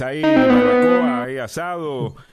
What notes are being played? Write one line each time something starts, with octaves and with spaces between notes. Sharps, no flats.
D#4
C4
B3